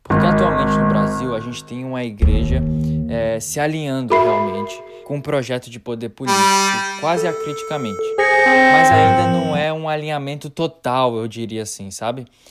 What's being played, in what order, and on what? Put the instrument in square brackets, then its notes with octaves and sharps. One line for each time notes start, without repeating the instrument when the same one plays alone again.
[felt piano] G#1
[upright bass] D#2
[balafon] F#4 A#4 E5 [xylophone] G#4 B5 C7
[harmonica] G3
[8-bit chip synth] A4
[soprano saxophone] G#4 [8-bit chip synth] C5 A#6 C#7
[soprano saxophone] C4
[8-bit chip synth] G#2 A#4
F3